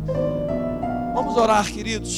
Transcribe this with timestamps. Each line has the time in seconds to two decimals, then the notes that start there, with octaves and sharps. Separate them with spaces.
0.08 C5
0.15 B2 D5
0.48 B2 E5
0.82 B2 F5
1.15 G#3 A5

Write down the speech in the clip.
Vamos orar, queridos.